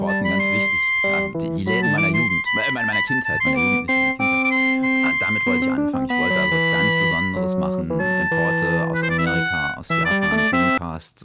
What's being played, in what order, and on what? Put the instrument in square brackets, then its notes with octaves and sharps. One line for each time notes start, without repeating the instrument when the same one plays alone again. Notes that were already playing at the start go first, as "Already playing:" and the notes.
Already playing: [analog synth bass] G3
[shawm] A5
B5
C6
[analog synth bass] G3
E3
[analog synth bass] F#3 [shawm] B5
[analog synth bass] D3 [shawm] A5
[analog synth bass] E3 [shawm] D6
[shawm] C6
C6
B5
B5
A5
B5
A5
A5
C6
[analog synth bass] C4
[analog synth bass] B3 [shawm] D6
[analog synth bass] C4 [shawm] C6
[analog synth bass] C4 [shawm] D6
[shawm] D6
C6
C6
[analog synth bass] B3
C4
D4
C4
[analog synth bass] B3 [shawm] B5
[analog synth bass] F#3
E3
F#3
E3
[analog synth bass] F#3 [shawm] A5
[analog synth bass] E3
[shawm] B4
C5
D5
E5
F#5
[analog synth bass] E3 [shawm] E5
[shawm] D5
[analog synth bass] G3
[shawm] D5
[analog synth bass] A3
[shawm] D5
[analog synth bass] C4 [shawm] E5